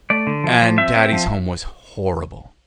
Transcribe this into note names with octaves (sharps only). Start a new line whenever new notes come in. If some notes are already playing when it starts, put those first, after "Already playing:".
A3 D5
D3
F3
F3
C4 E5
C4
F3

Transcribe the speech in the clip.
and Daddy's Home was horrible.